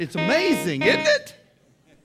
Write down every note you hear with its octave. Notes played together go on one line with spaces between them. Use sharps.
C4 D#4 F4 G#4
G#3 C#4 F4 A#4
C#3 G3 C#4 D#4 F4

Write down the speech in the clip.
It's amazing, isn't it?